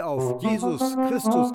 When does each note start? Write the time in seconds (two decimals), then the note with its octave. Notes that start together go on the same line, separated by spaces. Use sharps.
0.17 C3
0.26 B2
0.44 A3
0.62 B3
0.80 C4
0.97 C4
1.25 A3
1.33 B3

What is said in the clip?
auf Jesus Christus